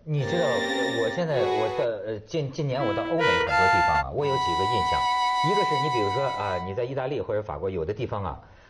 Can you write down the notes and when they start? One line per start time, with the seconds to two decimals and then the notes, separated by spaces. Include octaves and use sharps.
0.20 A#3 C4 C#4 G4 A6 A#6
1.30 F#4 G#4 A4 B4
2.78 E4
3.19 A#4 B4
3.49 F5 A5
4.25 F#5 B5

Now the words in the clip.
你知道，我现在我的今今年我到欧美很多地方啊，我有几个印象。一个是你比如说啊，你在意大利或者法国有的地方啊，